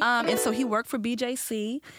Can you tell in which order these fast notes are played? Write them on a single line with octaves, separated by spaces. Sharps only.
D#4 E4 B4 F#4 A4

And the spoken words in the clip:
Um, and so he worked for BJC.